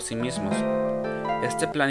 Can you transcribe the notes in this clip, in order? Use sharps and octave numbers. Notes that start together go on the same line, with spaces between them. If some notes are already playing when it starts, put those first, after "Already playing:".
E3
G#3
D#3 A3 F4 G4 C5 D#5
G4 A4
F5 B5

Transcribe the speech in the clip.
sí mismos. Este plan